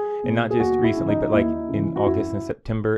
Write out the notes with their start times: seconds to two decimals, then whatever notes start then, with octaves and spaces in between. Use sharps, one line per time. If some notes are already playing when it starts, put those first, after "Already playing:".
Already playing: G#4
0.24 B2
0.51 G#4
0.60 D#2 F#4
0.84 E4
0.97 C#3 E3
1.09 D#4
1.32 D#2 E4
1.69 C#3 E3
1.96 F#4
2.06 F#2 E4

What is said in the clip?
and not just recently, but like in August and September